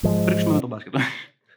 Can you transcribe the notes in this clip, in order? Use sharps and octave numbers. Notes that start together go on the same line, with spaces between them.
G#2 F3 G#3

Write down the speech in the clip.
πρίξουμε με τον μπάσκετ.